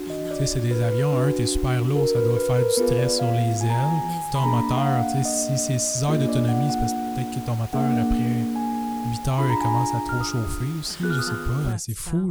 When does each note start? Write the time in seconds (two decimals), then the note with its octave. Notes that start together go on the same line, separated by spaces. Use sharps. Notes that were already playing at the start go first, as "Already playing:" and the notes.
Already playing: D4 F#4
0.10 D#5
0.31 D5
0.71 B4
0.92 B4
1.12 D4 F#4
1.96 A#4
2.16 B4
2.37 B4
2.58 A#4
2.77 B3 F4 G#4 B4
2.99 D5
3.19 F5
3.61 G#5
3.70 A#5
3.79 G#5
4.35 B5
4.43 A#3 D4 G#4 A#5
4.77 F5
4.84 F#5
5.25 D#5
6.08 A#3 D4 F4 G#4 D#5
6.29 D5
6.49 F#5
6.70 F#5
7.73 A#3 D4 G#4 F#5
8.56 G#5
9.38 D4 F4 G#4 B5
9.50 A#5
9.61 G#5
9.73 A#5
10.09 F6
10.21 D#6
11.03 B3 F4 G#4 F#6
11.10 F6
11.19 D#6
11.27 F6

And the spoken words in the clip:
Non. Tu sais, c'est des avions, un, t'es super lourd, ça doit faire du stress sur les ailes. Mais Ton hein. moteur, tu sais, si c'est 6 heures d'autonomie, c'est parce que peut-être que ton moteur, après 8 heures, il commence à trop chauffer aussi, je Ça sais pas, de c'est fou,